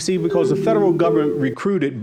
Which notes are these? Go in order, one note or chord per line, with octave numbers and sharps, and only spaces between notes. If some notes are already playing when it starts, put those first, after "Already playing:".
G#4
G4
D#3 G3 A#3 F#4
E4
F4
A4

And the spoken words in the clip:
see, because the federal government recruited,